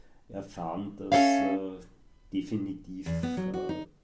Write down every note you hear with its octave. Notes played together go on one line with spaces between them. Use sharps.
C#4 D#4 A4 C#5 E5 F5
E2
B3
F#3
F#4
D#4